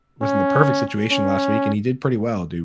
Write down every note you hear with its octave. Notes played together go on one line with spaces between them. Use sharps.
C#4
C#4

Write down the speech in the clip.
was in the perfect situation last week and he did pretty well, dude.